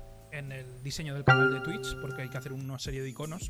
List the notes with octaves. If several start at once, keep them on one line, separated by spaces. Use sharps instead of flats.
C3 G4 F6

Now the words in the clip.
en el diseño del canal de Twitch, porque hay que hacer una serie de iconos